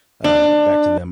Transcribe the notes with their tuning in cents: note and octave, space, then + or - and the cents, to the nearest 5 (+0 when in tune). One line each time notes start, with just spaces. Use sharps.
D4 +25